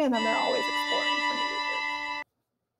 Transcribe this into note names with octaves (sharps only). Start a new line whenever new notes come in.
D4 B5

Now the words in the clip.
and then they're always exploring for new reserves.